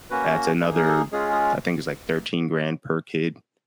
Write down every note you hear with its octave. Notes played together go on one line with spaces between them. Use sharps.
A#3 C#4 F#4 B4
A#3 D#4 G#4 B4
A#4
A4
G#3 C#4 F4 G#4
G#4